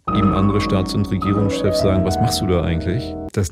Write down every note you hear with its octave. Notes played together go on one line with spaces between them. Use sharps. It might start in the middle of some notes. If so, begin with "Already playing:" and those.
G#1 F#2 D#3 F#3 D#6
D#6
C#6
C#6
G#2 F#3 C#4
A1 G#2 F#3 A3 C#4 D#6
B4
C#5
D#5
E1 D#2 D#3 E5
F#5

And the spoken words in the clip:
ihm andere Staats- und Regierungschefs sagen, was machst du da eigentlich? Das